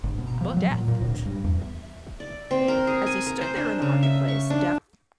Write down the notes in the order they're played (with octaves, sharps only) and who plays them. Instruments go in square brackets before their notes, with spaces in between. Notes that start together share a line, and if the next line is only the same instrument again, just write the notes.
[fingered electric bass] G1
B2
F3
F#3
A#2
A#2
D1
G2
E2
[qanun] D5
C4
A#4
G#4
G#5
A#4
C5
D4
C#3
E5
C#6
D4